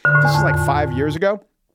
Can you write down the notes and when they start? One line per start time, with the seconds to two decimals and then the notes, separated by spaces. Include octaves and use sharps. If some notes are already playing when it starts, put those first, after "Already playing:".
0.05 D3
0.15 A2
0.25 E2
0.35 F2